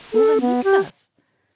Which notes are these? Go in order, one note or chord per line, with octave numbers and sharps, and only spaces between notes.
A4
B3
G4